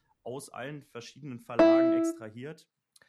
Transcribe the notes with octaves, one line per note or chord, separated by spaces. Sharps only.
E4